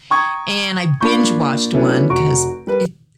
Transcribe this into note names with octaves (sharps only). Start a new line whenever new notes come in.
G5 A#5 C#6 D#6 G#6
A#3 D4 F4 B5 C#6 G6
F#3 A3 B3 C#4 D4 E4
F1 F#4 A#5 C#6 D7
G3 A#4 B4